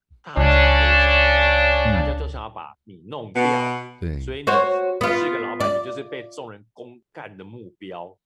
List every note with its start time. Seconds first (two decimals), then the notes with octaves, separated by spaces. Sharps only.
0.37 C#2 C#3 C#4 D4
3.36 B2
4.47 F#4 C5 C#5
5.01 B3 F4
5.60 D5